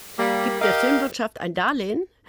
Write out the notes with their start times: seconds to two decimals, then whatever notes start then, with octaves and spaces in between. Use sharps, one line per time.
0.18 G3 A#3
0.61 G4 A#4 D#5 F5